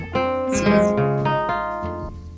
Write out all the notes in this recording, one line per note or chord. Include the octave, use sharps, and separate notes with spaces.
C4
G#3
C#3
D#4
F4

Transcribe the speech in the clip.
うん